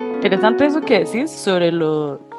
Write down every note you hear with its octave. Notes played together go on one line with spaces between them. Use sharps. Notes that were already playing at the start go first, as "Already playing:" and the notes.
Already playing: B3 A4
C#4
F#4
C#4
A4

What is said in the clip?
Interesante eso que decís sobre lo,